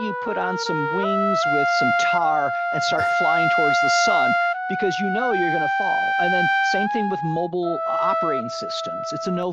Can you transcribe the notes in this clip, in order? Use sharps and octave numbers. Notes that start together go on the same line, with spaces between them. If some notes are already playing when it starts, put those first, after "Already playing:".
Already playing: B4
A#4
A#4
E5
F5
F5
F5
F#5
G5
G#5
E5
E5